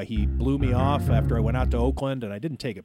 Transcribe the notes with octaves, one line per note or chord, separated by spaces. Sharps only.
C2
A1 G2
F#2 A#2 D#3 F3
C2 G2 C#3
C2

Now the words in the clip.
he blew me off after I went out to Oakland, and I didn't take it